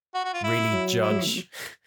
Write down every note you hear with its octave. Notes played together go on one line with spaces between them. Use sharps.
F#4
F#4
F4
E4
F#3
E4